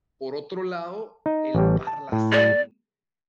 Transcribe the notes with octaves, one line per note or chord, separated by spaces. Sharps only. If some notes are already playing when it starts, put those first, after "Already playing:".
D#4
A1 G3
A5
A2
D5